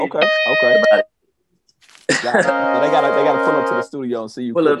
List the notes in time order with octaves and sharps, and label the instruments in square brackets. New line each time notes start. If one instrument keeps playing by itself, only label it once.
[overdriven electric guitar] D#5
[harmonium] C#4 A#4 C5 D#5 F5